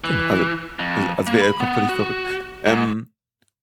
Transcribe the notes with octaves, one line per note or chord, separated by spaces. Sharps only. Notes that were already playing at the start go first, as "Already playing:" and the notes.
E3
F2
A#3
B5
B3
F#4
G#2